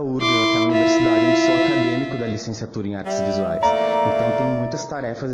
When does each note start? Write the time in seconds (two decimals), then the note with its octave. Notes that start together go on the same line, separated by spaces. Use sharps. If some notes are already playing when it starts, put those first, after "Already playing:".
0.21 E4 C6 D6
0.72 F4 E5
3.05 G3 E5
3.63 E2 A3 A#3 D5 A#5